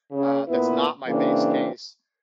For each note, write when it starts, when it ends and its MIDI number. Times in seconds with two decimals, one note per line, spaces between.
0.12 0.39 49
0.47 0.86 46
0.47 0.86 59
0.47 0.86 64
0.47 0.86 71
1.08 1.69 49
1.08 1.69 52
1.08 1.69 58
1.08 1.69 60
1.08 1.69 62